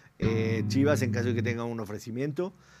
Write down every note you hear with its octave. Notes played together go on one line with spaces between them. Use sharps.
G#2 B2 F#3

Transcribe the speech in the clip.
eh, Chivas en caso de que tenga un ofrecimiento.